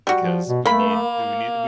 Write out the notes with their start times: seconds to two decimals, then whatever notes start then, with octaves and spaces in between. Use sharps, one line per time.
0.07 G3 F#4
0.21 F3
0.48 B2
0.65 A3 A#3 B5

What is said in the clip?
because we need, we need